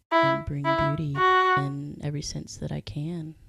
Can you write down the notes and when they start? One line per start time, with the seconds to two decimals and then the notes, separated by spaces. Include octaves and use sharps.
0.12 E4
0.65 E4
1.17 F#4